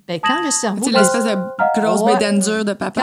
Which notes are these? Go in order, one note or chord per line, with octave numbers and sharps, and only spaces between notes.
A5 D#6 G#6 A#6 E7 F#7
C5 G5 C6 F6 F#6
D#5 F5 F#5 A#5 F6
C#5